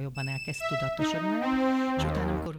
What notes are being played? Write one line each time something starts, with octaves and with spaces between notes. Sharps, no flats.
E7
E5
D#4
C4
D#2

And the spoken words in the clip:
jobban elkezd tudatosodni veled, és utána, amikor